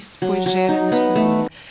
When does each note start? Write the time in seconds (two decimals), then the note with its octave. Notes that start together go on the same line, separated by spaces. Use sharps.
0.22 F#3
0.46 F#3
0.69 D#4
0.92 B3
1.15 A3